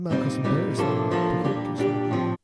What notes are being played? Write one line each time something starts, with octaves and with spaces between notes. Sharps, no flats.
A#2 G3 C4 D#4
A#2 G3 C4 D#4
A2 F3 A#3 D4 A4
A2 F3 A#3 D4 A4
A#2 G3 D4 G4
A#2 G3 D4 G4
A2 F3 C4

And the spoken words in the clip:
människa som dör i Sverige på sjukhus dör själv.